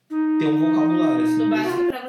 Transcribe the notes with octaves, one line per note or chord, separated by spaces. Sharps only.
D#4
F#4
F4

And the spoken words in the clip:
ter um vocabulário, assim. Do básico pra